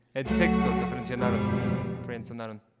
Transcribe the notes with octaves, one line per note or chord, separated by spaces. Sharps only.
C#2 F#3 A3 F#4
G1 F2 G#2 B2 G3